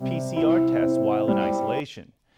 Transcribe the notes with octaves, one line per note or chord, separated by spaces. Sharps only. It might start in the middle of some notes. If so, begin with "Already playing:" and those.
Already playing: C3 G3
E4
C4
G3